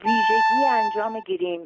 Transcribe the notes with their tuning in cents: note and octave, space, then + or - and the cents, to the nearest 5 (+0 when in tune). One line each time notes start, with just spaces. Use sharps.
A5 +5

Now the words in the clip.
ویژگی انجام گیریم